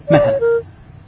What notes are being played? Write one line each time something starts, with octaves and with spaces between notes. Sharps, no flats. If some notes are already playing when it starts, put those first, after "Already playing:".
D5
C#5
A#4